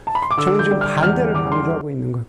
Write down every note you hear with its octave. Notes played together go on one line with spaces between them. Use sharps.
A5
B5
C6
D6
D3 E6
G6
G3
F6
E2 F6
E2 D6
C6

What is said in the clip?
저는 지금 반대를 강조하고 있는 거예요.